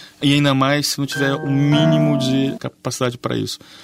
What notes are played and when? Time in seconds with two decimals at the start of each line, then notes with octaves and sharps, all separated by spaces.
1.12 D#3 G6
1.72 F#3 A#3 D4 E4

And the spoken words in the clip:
E ainda mais se não tiver o mínimo de capacidade para isso.